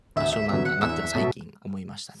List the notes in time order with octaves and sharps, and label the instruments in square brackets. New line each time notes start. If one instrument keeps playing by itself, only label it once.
[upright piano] D2 [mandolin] E5
[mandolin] E5
[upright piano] D3 F#3 B3 [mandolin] E5
[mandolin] F#5
[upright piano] E2 [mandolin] E5
[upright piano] B2 F#3 A3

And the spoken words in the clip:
場所なんだなっていうのは最近思いましたね。